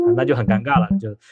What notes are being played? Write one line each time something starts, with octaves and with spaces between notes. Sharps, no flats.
G3
F3
G3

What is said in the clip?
那就很尴尬了，就